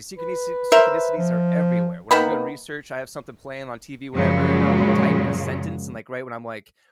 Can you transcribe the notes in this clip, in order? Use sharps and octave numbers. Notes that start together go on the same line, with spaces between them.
B4
A#4 C5 E5
F3
D#3 A#3 B3 B5
F#2 A#2 C#3 F3 F#3 G#3